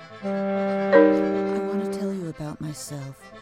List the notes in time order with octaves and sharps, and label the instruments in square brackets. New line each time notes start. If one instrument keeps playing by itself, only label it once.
[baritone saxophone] G3
[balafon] D#4 A#4 C#5